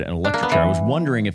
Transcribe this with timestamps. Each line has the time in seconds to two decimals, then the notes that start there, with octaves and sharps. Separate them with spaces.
0.25 D4
0.34 A#3
0.43 B3
0.52 E3